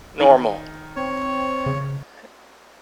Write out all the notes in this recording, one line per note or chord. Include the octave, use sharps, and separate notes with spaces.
D#3
C4 C#5
C#3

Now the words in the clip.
normal.